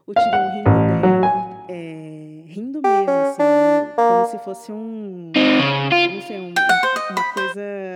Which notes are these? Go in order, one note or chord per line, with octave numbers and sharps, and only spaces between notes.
F5
F#5
A1
F#3
G#5
G4
C#4
D4
A#3
C4 D#4
C#3
F4
G5
F#5
C5
D#5
B5
C5